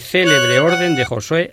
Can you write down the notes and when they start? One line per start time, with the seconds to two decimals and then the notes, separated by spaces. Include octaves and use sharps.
0.23 C#5 F#6
0.68 F#5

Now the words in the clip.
célebre orden de Josué